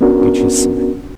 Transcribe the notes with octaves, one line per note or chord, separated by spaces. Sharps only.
B3 C#4 D4 F#4 A#4